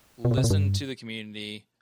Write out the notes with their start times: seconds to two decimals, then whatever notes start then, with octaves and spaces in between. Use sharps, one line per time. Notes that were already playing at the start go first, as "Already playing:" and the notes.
0.25 B2
0.31 A#2
0.38 C3
0.44 A#2
0.50 G2